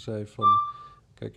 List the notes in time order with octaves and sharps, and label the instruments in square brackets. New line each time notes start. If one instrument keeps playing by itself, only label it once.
[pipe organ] D6